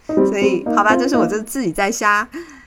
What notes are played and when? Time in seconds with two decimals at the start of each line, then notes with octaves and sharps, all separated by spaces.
0.09 D#4
0.17 G3 C4
0.42 G3 C4
0.66 A#3 D#4
0.90 C4 F4
1.14 A#3 D#4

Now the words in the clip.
所以，好吧，这是我这自己在瞎